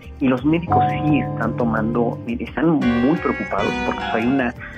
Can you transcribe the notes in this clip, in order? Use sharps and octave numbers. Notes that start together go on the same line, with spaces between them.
G#2 D3 E4 D#5 F#5
F#4 G4 C5 C#5
C#4
G#2 F#3 G3 B3 A#4 B4
C4 F5 F#5 G#5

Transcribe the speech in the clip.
Y los médicos sí están tomando, están muy preocupados porque hay una,